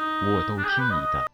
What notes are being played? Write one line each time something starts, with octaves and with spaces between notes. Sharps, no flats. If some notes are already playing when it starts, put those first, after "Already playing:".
Already playing: D#4
D4
G#4
G4
B4
D#5
D#5